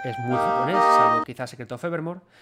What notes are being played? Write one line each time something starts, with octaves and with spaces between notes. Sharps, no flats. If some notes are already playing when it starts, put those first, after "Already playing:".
Already playing: G5
A#3 D#4 G4 F5
A#3 D#4 G4 D#5